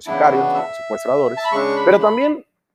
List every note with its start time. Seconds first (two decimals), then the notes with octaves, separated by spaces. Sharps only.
0.06 C#3 E3 B3 D4 E4
0.31 F#4
0.55 E5
1.37 A5
1.45 B5
1.52 C#3 G#3 D4 C#6
1.76 B5
2.00 B5